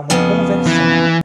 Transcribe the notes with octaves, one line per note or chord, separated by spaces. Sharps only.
F2 C#3 B3
E3